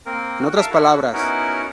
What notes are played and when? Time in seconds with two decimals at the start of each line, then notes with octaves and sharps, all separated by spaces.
0.06 A#3 C4 A#4
0.41 F#4
0.56 A#4 E5 F5 A5 F6
0.70 E4 F#4 A4
1.13 B3 C#4 D#4 E4 F#4 A#4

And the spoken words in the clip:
En otras palabras,